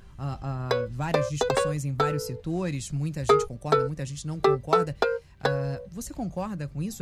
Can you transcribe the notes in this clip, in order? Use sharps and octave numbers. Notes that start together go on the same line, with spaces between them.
B4 C#5
C5 D5
B4
C5
B4 C#5
A4 B4
G#4 A#4
A4 B4
G4 A4
A4 B4
A#4 C5
B4 C#5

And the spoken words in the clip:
uh, uh, várias discussões em vários setores, muita gente concorda, muita gente não concorda. Uh, você concorda com isso?